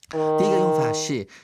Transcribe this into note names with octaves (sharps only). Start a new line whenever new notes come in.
D#3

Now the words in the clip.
第一个用法是